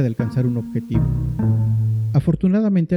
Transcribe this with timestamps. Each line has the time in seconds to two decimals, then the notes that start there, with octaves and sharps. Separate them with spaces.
0.20 A#3
0.94 B1 D#3
1.39 A2 A3